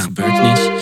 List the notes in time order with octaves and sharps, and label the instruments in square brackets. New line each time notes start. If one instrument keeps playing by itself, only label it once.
[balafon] G3 [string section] F4
[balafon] G4
A#4